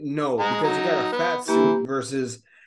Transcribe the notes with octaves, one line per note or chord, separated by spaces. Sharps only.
G#3 G#4 A#5
F#3 D#4
B3
E3 A#3 G4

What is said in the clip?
No, because you got a fat suit versus